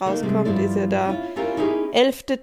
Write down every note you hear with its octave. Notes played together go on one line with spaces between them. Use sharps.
D3 A3 A#3 D#4
C3 G3 G#3 D4
G2 F3 G3 E4 F4 D5
C#4 E4 F4
C#4 D4 E4 F4 G4 A#4
C#4 D#4 E4 G4 G#4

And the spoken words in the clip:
rauskommt, ist ja der elfte